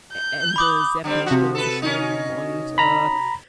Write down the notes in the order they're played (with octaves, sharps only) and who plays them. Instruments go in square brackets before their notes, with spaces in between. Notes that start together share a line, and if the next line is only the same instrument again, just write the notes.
[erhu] G6
[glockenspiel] B5 D6 D#6
[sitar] D3 G3 C4
[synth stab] C3 F#4 [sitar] F3
[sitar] A4 B4
C#4 D#4
[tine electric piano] A#5 B5